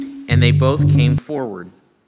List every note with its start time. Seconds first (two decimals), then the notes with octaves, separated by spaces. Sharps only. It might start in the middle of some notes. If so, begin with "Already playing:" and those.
Already playing: C#4
0.31 G2 D3
0.79 G2 D3 D4
0.95 C#4